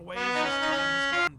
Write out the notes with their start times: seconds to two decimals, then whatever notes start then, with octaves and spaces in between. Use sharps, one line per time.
0.15 B3
0.35 D#4
0.43 C#4
0.62 D#4
0.71 C#4
1.12 F4